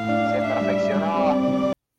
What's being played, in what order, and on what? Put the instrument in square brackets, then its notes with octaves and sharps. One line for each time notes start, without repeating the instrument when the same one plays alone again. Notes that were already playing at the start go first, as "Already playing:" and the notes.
Already playing: [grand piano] A2 [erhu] F5
[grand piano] D4
D4
[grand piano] D4 [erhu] E5
[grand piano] G3
D4
[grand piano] G3 [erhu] D5
[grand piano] C4
C4
C3